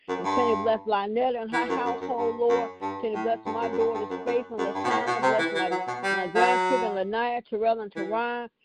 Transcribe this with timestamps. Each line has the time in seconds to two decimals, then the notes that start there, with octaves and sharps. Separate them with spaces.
0.09 F#2
0.24 G2
1.53 E3
1.70 F#2
1.85 F#2
2.01 F#2
2.18 G2
2.49 F#2
2.82 G2
3.14 A2
3.46 G2
3.62 F#2
3.72 F#2
3.79 G2
3.94 G2
4.10 F#2
4.26 F#2
4.58 F#2
4.75 G2
4.84 B2
4.90 A2
5.07 B2
5.23 C3
5.39 E3
5.55 E3
5.71 F#3
5.88 B2
6.04 G3
6.36 F#3
7.96 E3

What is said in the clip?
Continue to bless Lynetta and her household, Lord. Continue to bless my daughters, Faith and Lashana. Bless my, my grandchildren, Lanaya, Terrell, and Teron.